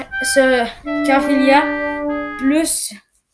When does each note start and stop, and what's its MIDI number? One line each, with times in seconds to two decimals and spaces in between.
0.12 0.60 79
0.86 2.36 62
0.86 1.13 76
1.21 2.01 67
2.09 2.52 68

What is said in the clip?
car il y a plus